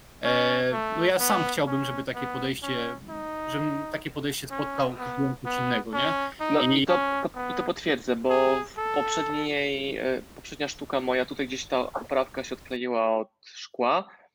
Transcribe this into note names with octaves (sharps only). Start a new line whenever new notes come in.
C#4
A3
B3
C#4
B3
C#4
D#4
C#4
B3
B3
C#4
D#4
C#4
B3
G#4
A4